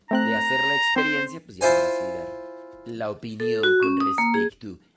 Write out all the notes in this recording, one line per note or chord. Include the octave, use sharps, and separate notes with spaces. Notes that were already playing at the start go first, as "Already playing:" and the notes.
A3 C4 A#5 F#6
C4 C5 C6
E4 F4 C5 G#5
A4
F#4
C#4
D#6
A#3
G#4